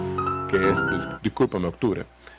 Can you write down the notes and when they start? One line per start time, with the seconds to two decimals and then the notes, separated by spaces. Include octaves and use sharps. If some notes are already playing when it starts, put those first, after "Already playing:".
Already playing: F#2 C#3 F#3
0.18 D#6
0.27 E6
0.53 F6
0.63 C#2 C3 E3 G3 E6
0.77 F6
0.88 F#6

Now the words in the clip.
que es, discúlpame, octubre,